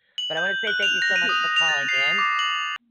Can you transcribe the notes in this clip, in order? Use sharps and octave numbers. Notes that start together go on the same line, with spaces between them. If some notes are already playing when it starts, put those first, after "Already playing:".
F#7
G6
F#6
F7
A#6
D#7
D#6
F7
A6
C7
D6
F#7